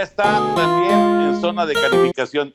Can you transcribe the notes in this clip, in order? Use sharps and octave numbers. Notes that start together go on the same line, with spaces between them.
D2 B2 G#4
E3 F4
G#3
A#4 E5 F6
F3 G4